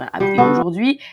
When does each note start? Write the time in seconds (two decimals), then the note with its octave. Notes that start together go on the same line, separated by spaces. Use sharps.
0.20 G3
0.38 B3 F#4 A4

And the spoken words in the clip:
a appris aujourd'hui